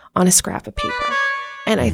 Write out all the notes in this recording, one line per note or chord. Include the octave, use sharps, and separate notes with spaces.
D5
B4
D5
C#5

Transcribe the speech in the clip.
on a scrap of paper. And I mm.